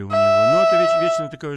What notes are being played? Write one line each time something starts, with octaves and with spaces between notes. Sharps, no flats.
E5